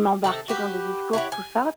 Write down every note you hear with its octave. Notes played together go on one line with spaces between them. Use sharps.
C3 D#3 A4
F#4 G4 B4
E4 F#4 G4 C#5
G#5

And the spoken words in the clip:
m'embarquait dans des discours, tout ça.